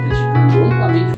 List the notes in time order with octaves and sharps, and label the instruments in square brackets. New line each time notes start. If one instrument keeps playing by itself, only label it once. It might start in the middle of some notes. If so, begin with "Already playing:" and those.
Already playing: [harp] B2 B4
G#4
B2 E4
F4
F#4
E4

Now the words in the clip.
criticando amplamente o